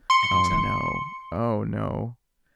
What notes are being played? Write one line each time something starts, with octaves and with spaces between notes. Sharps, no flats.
C6 C#7